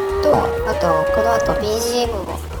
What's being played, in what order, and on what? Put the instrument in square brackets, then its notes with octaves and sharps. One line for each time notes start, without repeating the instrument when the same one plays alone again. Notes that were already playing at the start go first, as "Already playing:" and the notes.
Already playing: [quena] G4
A#4
B4
D5
C#5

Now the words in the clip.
と あとこの後 BGM を